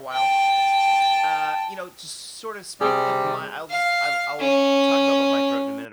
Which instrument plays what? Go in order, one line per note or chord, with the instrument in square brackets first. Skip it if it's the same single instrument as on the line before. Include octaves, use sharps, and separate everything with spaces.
[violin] G5 A5
[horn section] C3 G3 [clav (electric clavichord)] G#4
[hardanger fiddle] F5
C#4